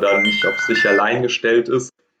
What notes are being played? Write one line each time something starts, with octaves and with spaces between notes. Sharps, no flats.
C7
G7
F#6
F#6
A6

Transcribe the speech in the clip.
da nicht auf sich allein gestellt ist.